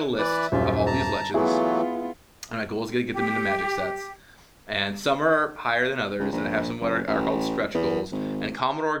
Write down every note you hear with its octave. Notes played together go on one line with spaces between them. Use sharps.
E3 B4 D5 E5
D#1 F#2 F4
A5 A#5
E3 F#3 A3 B3 E4 F4 G#4
G4
C#2
A#1
F#1
A1
E2
G#1